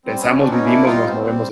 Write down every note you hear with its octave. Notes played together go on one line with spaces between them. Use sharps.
G3 C4
B2 B3 C#4
C4 D4
B2 C#4 D#4
A#3 D4 E4
G3 D#4 F4
B2 C4
G3 C4